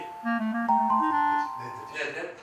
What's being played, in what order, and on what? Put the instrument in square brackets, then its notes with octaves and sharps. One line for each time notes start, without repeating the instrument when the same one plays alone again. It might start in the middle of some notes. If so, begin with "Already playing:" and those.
Already playing: [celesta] F5 A5
[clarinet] A#3
A3
A#3
[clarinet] A3 [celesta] G5 A#5
[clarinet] A3
[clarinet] A3 [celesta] A5 C6
[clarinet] D#4
D4